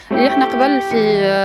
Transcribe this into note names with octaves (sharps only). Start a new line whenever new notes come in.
A3 C4 E4 G4
F1 E3 C#7